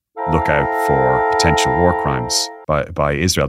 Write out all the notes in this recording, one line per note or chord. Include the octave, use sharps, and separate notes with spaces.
E4 A4 C5 F5 G5 A#5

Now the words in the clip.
look out for potential war crimes by, by Israel.